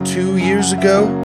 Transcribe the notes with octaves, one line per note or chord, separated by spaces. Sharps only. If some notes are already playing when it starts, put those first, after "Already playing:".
Already playing: F#2 C#3 F#3
F#2 C#3 F#3 G#5
F#5
E5
C#3 F#3 A#3 C#4 F#5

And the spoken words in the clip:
two years ago